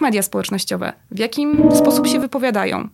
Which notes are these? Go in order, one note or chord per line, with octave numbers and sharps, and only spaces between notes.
B3 D4 D#4